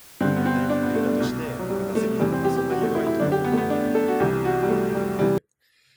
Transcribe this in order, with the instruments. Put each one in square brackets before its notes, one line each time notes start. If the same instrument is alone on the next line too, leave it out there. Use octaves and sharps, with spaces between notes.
[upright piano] G2 C4
D3
B3
C4
D4
B3
A3
G3
C2 B2
F#3
G3
A3
E2 C3 E3 G3
C4
G4
G4
F#4
A3
E4
E4
F#2 D3 D4
G4
B3
A3
B3
D4
A4
F#4
C2 C3 E3 G4
F#4
G3
A3
G3
C3 E3 G3